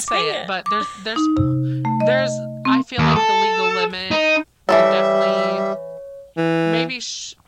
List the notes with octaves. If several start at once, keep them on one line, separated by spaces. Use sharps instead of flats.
D6
D6
D#4
C3
A3
D#5
C4
D#2
A4
D#4
E3 F3 G3 A4 C#5 E5
E3